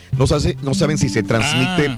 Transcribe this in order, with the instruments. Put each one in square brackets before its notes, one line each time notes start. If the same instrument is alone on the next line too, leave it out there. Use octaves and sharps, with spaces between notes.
[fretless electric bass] C3
C3
G3
D4